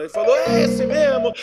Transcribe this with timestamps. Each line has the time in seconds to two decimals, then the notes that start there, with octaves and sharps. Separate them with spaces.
0.14 E5
0.24 D5
0.35 C5
0.46 D2 C3 G3 A#3 D4 A#4
0.57 C5
0.68 C5
0.79 C5
0.90 D5
1.02 D5
1.12 E5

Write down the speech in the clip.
Ele falou, é esse mesmo.